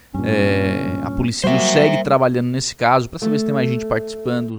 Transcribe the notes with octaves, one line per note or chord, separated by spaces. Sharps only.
G2 A#2 C#4
F#3 G3 A#3 C5 E5
A3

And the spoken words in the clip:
é, a Polícia Civil segue trabalhando nesse caso para saber se tem mais gente participando,